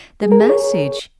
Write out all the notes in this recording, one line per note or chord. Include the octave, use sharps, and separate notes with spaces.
G#4
A#4
G#4
C#5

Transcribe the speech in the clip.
The message,